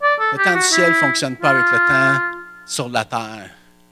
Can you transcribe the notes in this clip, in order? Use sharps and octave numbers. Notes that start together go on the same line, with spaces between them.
D5
A4
G4
F#4
E4
F4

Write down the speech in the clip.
Le temps du ciel ne fonctionne pas avec le temps sur la terre.